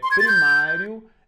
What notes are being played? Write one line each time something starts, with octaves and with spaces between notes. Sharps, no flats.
C6
G#6
A6
G6